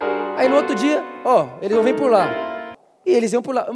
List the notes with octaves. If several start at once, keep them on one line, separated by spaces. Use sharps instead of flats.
G3 D4 F#4 G#4 A#4 C5
B3 F4 F#4 A4 B4 C5
A3 A#3 D#4 A4
A#3 E4 F4 C5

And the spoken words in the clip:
Aí no outro dia, ó, eles vão vir por lá. E eles iam por lá.